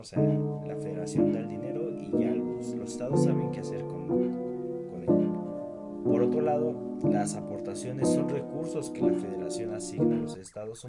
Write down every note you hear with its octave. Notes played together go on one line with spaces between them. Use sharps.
D3 G#3 D#4
D#3 G#3 D4 F4
B2 A#3 D#4
D3 F3 B3
F#3 B3 F4
F3 G#3 D4 F4
B2 G#3 D4
D#3 G#3 D4 F4
F3 B3 D#4
F#3 D4 F4
D#3 A#3 F4